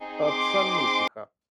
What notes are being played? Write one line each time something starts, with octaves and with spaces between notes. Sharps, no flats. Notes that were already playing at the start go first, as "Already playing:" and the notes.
Already playing: C4 D#4 G#4
C6 D6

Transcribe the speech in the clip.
э, Псаметиха.